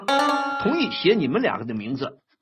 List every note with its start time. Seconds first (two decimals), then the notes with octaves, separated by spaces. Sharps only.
0.08 C#4
0.19 D4
0.29 C#4